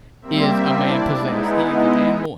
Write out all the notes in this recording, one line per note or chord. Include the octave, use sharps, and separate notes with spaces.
G3 A#3 C4 E5
D4 E4 D5
G#3 B3 D#4 E4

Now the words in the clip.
is a man possessed. He is an animal.